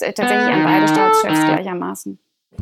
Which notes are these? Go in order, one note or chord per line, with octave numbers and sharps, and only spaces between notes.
B3
D#3
D#3
A4
D#3